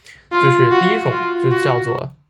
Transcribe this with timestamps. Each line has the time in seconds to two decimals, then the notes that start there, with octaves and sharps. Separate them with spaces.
0.32 F4
0.72 F#4
1.12 F4
1.51 F#4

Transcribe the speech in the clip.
就是第一种就叫做